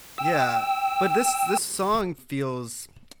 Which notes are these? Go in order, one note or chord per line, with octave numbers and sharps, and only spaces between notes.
G5 E6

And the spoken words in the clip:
yeah. But this this song feels